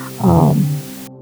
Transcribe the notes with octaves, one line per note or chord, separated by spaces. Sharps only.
B2
F2
D3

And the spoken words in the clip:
呃